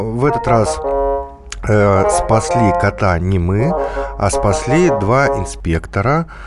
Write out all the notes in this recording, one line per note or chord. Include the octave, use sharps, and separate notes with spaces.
A#3
F3
D#3
C#3
D#3
G#3
F3
D#3
F3
C#3
D#3
C#3
C#3
C#3
D#3
D#3
C#3
C#3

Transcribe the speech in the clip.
в этот раз э, спасли кота не мы, а спасли два инспектора